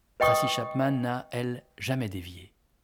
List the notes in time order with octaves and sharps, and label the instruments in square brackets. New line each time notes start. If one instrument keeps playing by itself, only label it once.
[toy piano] B4 D#5 G5 C#6 D#6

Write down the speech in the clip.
Tracy Chapman n'a, elle, jamais dévié.